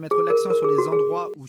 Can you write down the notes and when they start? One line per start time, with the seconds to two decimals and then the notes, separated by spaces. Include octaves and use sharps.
0.11 G#4
0.30 A#4
0.50 A#4
0.64 G#4
0.78 F#4
0.92 G#4